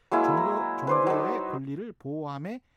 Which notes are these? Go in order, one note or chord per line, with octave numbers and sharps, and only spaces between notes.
F#3 G#3 A#3 E4
A#5
B4 C5 D5
F#3 D#4